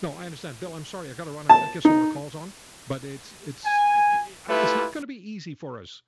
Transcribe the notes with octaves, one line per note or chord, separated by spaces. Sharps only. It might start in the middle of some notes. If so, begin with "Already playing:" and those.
A5
D#4
G#5
A3 E4 F4 G4 B4